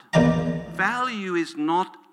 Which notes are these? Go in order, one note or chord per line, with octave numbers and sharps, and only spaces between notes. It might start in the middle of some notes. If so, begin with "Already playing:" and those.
A#1 E2 D#3 D5 F5 A#5